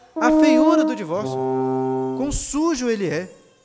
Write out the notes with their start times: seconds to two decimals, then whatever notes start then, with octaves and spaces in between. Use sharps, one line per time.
0.17 D#4
1.21 C3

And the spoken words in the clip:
a feiura do divórcio, quão sujo ele é,